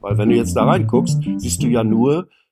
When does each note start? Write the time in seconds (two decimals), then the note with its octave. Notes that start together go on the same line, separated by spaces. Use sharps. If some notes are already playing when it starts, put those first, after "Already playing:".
0.10 A2
0.27 G3 A#3 D4
0.43 F2
0.59 D3 A3 C4
0.76 A2
0.93 F3 A#3
1.09 D3
1.26 G3 D4
1.42 F2
1.58 C3 D#3 A3
1.75 A#2
1.91 G3 D4